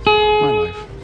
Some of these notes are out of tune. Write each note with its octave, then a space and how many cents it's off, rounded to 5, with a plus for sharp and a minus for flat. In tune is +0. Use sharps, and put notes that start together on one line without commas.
G#4 +30